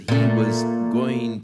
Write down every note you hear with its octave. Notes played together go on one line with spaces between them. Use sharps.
A#2 A3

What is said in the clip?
he was going